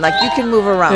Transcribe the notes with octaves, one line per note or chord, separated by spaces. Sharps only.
G#4 G5
E4 A#5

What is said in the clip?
Like you can move around.